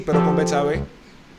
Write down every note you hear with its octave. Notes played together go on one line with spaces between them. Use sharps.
F3 G4 A4
C#2